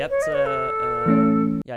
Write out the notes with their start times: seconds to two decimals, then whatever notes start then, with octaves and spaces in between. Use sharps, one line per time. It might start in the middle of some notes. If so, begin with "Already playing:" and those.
Already playing: B4
0.10 C#5
0.22 D#5
0.34 C#5
0.46 A4
1.06 E3 A3 C#4